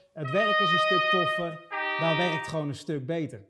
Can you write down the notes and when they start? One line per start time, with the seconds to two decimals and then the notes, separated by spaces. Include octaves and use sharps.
0.25 D#5
1.71 D#4 G4